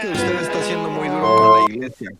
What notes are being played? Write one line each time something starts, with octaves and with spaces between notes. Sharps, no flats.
F4 B4
G#3
F#3
A2 C6